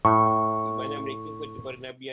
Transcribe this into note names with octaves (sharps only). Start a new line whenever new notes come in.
A2 C#6